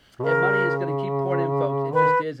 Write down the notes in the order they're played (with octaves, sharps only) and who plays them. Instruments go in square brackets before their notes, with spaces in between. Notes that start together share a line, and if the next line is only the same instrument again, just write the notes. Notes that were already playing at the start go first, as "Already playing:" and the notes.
[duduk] B2
[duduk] C#3 [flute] A#4
[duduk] D#3 [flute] B4